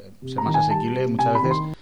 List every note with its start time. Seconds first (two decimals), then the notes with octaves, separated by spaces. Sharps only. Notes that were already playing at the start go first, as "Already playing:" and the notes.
0.22 C3
0.38 A#5
0.46 D#3
0.54 G#5
0.70 G3 A5
0.94 C3
1.19 C3 G#5
1.35 B5
1.43 D#3
1.51 C6